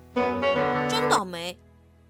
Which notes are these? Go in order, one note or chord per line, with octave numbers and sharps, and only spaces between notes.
F#2 B3
F#2
C#4
D3 B3
D3
D3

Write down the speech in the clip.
真倒霉！